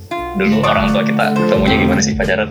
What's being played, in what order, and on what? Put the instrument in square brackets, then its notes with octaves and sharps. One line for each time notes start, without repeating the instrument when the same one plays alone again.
[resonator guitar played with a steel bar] F4
[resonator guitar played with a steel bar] A#2 F3 D5 [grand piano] C#6 F#6
[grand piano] D3 F#5
[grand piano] D3 F3 [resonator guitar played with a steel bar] C5
[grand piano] E1 C3 [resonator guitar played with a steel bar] C4 G4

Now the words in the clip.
Dulu orang tua kita ketemunya gimana sih pacaran?